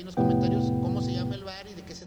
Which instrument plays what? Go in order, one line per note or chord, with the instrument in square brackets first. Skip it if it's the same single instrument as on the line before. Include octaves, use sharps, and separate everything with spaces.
[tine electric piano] A#1 F2 A2 C3 B3 G5